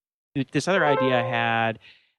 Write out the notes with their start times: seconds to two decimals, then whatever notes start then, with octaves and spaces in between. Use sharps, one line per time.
0.76 C5
0.87 A4
0.97 C5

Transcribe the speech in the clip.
this other idea I had,